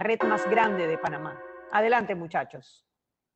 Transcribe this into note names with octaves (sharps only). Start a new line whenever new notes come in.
D#4 F4 F#4 C5